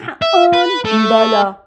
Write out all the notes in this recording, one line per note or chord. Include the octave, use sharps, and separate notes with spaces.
E5
B4
A3